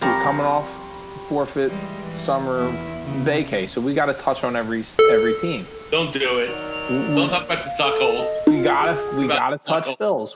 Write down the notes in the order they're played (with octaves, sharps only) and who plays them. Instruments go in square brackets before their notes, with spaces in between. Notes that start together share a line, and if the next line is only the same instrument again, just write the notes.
[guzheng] F3 C4 A#4 [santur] G3 C6 C#6
[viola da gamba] E3 G3 G#3
E3
E2 E4
C#3
[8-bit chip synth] A4
[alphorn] D#3 [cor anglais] F#3 [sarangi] D5 [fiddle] F6
[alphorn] A#3
[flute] F5
A4
D#5
F4
G#4